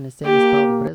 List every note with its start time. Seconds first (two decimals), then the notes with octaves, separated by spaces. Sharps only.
0.25 A#3 G4